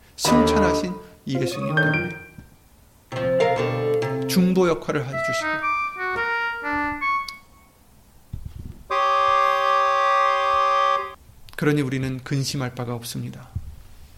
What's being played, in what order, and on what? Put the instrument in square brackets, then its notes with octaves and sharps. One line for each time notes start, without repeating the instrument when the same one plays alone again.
[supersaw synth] D#2 [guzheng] D3 A#3 [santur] D#5 B5
[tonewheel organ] C4 F4
C#5 D#6
[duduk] D#3
[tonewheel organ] D4 A4 C#5 [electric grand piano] G6
[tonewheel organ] F#2 F3 G5 [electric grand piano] D7
[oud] C3 F3
C3 A#4 F5
B2 D3 G3
C3
[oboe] E5
D#4
D6
F#4
A#4
D4
C#6
[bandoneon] G4 C#5 C6 D6 D#6 G6